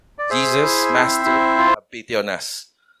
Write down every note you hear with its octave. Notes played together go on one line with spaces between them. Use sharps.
D5
G#4 C5 E5
E4
C4
E4
F4